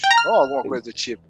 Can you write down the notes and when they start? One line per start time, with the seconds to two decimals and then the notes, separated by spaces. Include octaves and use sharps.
0.04 G5
0.11 A#5
0.18 F6